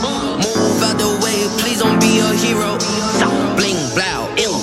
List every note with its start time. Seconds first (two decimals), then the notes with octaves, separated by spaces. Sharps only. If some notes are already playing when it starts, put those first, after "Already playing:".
Already playing: F#3 A#3
0.55 A2 F#3 B3 D4
1.84 A#2 F3 A3 C4
3.14 A#2 G3 C4 F4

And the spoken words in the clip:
Move out the way, please don't be a hero. Bling blow, ew.